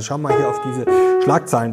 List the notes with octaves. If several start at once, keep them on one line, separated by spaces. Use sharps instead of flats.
G#4
F#4